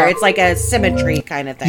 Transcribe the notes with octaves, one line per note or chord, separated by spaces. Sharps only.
A4 A#4 C6 D6
D#2 G#2
G#3 B3 C5 F5
G2 C#3 C5 D5 F6